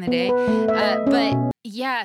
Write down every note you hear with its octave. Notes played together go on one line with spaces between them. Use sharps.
B3
B4
A3
E5
D#5
C#4
B2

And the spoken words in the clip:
the day. Uh, but yeah,